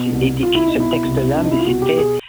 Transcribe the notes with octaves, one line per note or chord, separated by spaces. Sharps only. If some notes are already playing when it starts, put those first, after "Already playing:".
Already playing: B2
C2
C2 F4
E4
D#4
B2
E4
C2
C2 D4
D#4
E4
F4
B2 F#4
G4
B2 G#4